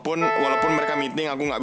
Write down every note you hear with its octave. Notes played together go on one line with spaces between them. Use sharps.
A4 E5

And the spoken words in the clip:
pun walaupun mereka meeting aku nggak